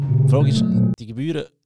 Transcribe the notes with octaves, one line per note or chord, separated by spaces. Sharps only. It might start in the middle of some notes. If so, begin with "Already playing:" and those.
Already playing: C#3
A#2
A#2
A3
F#3
A#2